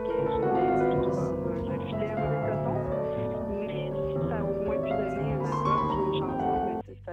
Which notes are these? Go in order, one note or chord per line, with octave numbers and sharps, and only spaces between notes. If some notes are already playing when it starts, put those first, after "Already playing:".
Already playing: A3 B4
A#4
C#2
A4
G#1 F#4
F4
G#1 F4
B4
F#1
F#1
A#3
C#2
G#3 E5
D2 F5
B1 E5
B1
D#5
C#5
A3 D5
B1
D#5
A3 D5
D2
G3 C#5
E2
G3 D5
G#1 C#5
E5
G#3 F5
D2
A#3 B5
C6
D#2 C#6
B5
G3 A#5
F2
G5
A3 F#5
F#5